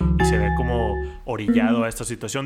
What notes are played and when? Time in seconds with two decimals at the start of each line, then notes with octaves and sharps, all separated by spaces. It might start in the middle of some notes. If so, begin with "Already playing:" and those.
0.01 C#2 D#3 F3
0.20 C#2 E3 F#4 G#5 A6
1.48 A#3 B3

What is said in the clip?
y se ve como orillado a esta situación.